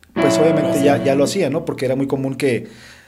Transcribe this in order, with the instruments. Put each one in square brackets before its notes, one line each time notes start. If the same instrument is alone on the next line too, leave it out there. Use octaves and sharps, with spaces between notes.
[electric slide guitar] A2 F#3 E4